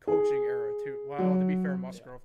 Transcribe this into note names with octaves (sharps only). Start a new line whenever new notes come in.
G#4
F#3